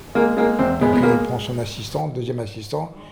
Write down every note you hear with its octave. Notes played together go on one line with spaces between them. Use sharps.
G#3 A#3
G#3 A#3
E2 C4
G#3 B3
B3
G#3 A#3